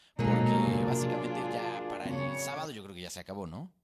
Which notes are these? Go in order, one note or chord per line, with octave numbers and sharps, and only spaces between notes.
B2 F#3 G#3 A#3 C4 C#4 D#4 A4
C3 D4 F4 G#4
C#3 C4 C#5